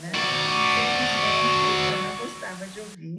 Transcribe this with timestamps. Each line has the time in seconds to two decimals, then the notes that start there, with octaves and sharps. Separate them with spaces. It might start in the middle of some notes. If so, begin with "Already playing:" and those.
0.14 F#4 D5